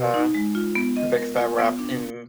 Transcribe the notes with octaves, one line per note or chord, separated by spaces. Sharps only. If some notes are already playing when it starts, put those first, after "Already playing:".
D#4
G#3
F4
B3
D#5
A#4
F4
B3
D4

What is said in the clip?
that. Fix that rap in